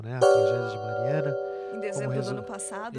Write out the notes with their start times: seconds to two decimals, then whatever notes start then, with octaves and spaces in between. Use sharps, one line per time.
0.21 G4 B4 C#5 D5 F#5 F6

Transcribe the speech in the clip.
né, a tragédia de Mariana. Em dezembro do ano passado,